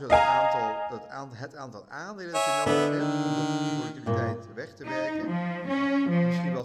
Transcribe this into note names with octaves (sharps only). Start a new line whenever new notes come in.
D#5 F5 G#5 A#5
C#5 E5 G#5
D3 B3 D4 D#5 E5
D#3
G2 A#2
D#4
F3
C#4
F3